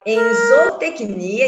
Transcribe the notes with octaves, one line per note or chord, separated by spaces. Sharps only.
A#4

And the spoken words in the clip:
em zootecnia